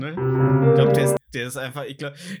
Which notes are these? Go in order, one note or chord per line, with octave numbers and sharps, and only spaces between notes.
C3
C3
C#3
A#3
G3